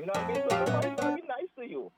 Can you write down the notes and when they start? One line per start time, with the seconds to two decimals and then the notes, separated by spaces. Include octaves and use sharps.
0.14 F2
0.35 C#4
0.50 F2 F4 G4
0.66 F#2 A#2 B3
0.82 C#4
0.98 B3 D4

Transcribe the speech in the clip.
You know what I mean? So nobody's gonna be nice to you.